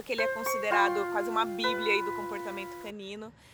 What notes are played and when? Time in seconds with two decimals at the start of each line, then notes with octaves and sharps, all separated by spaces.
0.18 C5
0.46 C#6
0.71 F4 G5 C6
1.64 B4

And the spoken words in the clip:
que ele é considerado quase uma bíblia aí do comportamento canino,